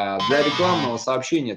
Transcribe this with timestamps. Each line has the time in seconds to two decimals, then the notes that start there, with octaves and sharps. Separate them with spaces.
0.20 D3
0.30 A#3
0.41 G3
0.52 B2
0.63 A2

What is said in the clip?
для рекламного сообщения,